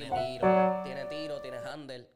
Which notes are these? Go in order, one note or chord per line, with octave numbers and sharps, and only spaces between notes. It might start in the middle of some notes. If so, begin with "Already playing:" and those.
F#5
E5
F#3 D5